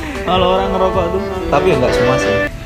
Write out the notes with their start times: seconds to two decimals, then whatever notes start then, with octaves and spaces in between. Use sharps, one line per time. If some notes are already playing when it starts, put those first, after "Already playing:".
0.13 G3
0.24 A3
0.36 B3
0.47 A3
0.55 B3
0.62 A3
1.17 G3
1.29 F#3
1.40 E3
1.52 D3 F#3
1.69 A3
1.79 A3
1.87 E3 G3 B3
1.95 C#4
2.04 D4
2.21 G3 B3 D4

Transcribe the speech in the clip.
kalau orang ngerokok tuh tapi ya nggak semua sih